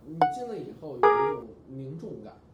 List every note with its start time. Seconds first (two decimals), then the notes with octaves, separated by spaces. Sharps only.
0.21 F#5
1.03 G#4 A#4 D6